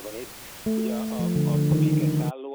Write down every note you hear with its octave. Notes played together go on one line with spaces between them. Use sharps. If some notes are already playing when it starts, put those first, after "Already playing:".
A3
F3
D3
D3
D#3